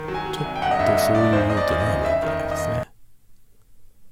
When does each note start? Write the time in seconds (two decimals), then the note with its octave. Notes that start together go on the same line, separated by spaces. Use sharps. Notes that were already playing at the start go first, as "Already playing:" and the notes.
Already playing: D#3
0.08 F#3
0.14 G#5
0.26 F#3
0.38 G#5
0.43 C2
0.56 G5
0.61 G1 F#5
0.71 D#5
0.79 G2 E5
0.97 A3 D#5
1.15 G1 D5
1.33 E2 C5
1.50 E2 D#5
1.57 D5
1.68 E2
1.80 D#5
1.87 C#3
2.05 F1 E5
2.22 D#3
2.28 D#5
2.40 D#3
2.51 D#5
2.58 D#2